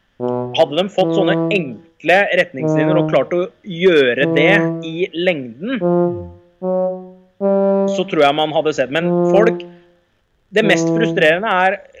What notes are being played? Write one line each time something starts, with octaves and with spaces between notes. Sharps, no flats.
B2
E3
D#3
E3
F3
F#3
G3
F3
E3